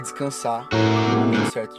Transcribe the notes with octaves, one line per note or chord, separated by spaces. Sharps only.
A2 F#4 A#4
D6
C3 G#3 A#3
G#2 D3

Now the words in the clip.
descansar no momento certo